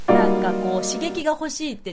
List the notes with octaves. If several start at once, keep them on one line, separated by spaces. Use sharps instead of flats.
F#3 G3 A#3 D#4 F4 D5